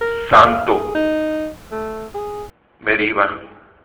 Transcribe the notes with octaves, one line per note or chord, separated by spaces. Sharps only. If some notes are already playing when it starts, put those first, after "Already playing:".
A#4
F5
G#4
D#4
A3
G#4